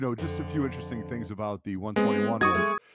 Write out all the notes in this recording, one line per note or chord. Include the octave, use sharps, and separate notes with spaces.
F2 D3
G#3 B3 C4
D#4 F#4 C#6 D#6 G#6
G#3 A3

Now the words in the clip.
know, just a few interesting things about the 121 was